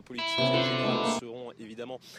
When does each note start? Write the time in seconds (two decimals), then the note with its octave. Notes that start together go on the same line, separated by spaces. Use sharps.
0.19 E4
0.38 C3 B3 C#4 E5
0.54 D3 F4 C5
0.83 G#3 A3 B3
1.04 A#3 G5